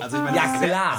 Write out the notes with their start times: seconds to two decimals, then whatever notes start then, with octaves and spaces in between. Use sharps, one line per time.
0.13 D4
0.27 C4
0.41 C4